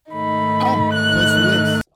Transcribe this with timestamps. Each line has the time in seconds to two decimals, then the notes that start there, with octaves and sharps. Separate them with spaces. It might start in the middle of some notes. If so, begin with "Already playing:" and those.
0.12 G#2 D#3 A3 D#4 B5
0.93 F#6